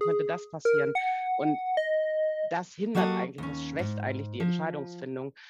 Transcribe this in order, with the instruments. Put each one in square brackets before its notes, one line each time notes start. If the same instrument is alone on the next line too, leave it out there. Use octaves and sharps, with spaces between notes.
[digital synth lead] G#4
A#4
F#5
D#5
[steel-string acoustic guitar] F#3 A#3 F#4 G4 A4 D#5
D#2 C#4
G#2
F3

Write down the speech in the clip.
könnte das passieren. Und das hindert eigentlich, das schwächt eigentlich die Entscheidungsfindung.